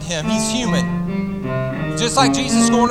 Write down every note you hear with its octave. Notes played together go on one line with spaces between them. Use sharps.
A3
F3
G3
C3
D#3
C#3
A#3